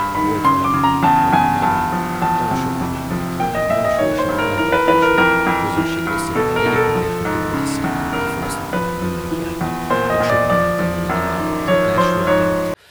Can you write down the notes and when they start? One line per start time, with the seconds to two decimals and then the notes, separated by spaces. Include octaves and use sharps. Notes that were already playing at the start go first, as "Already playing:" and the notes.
Already playing: G2 B5
0.15 D#3 B5
0.44 C#3 C6
0.64 D6
0.74 C#3
0.84 A#5
1.03 E2 A5
1.33 E2 G#5
1.62 G2 A5
1.92 F3
2.22 E2 A5
2.51 C3
2.81 F2
3.10 F3
3.40 A#2 G5
3.55 D#5
3.70 A#2 E5
3.84 D#5
3.98 D#3 C#5
4.18 C5
4.28 G2
4.38 A#4
4.58 E3 A#4
4.72 B4
4.87 E3 B4
5.02 A#4
5.17 F2 A#4
5.46 F2
5.77 E3
6.07 G2
6.35 B2 A4
6.56 A#4
6.66 B2
6.76 A4
6.95 F3
7.25 G#2
7.53 C#3
7.84 E2
8.13 G2 A#4
8.42 G2
8.73 F3 B4
9.02 F3
9.31 E3
9.61 E2
9.90 A#2 C5
10.10 D#5
10.20 A#2
10.29 D5
10.50 F3 D5
10.79 F3
11.09 F#2
11.38 D#3
11.68 F3 C#5
11.98 F3 C5
12.27 G#2 C#5